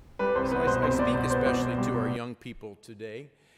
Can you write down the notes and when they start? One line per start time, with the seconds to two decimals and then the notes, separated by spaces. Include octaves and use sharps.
0.19 G3 B4
0.35 C2 C5
0.51 B3 B4
0.67 B2 C5
0.83 C2 C5
0.99 B2 D5
1.15 B2 C5
1.30 B3 C5
1.46 B2 C5
1.62 B2
1.78 G3
1.94 B2